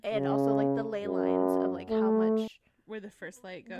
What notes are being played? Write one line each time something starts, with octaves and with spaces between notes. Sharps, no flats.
C#3
F#2
A3